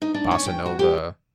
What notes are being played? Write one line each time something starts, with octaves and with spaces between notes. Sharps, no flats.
D#4
D4
C#4
G5
F#4
G4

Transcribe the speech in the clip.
bossa nova,